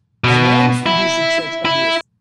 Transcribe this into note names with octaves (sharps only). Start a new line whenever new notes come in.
B2
E4
E4